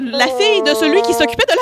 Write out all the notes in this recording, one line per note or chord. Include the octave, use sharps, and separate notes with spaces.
C#4
C4
B3
A#3
A3
A#3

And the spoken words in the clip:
la fille de celui qui s'occupait de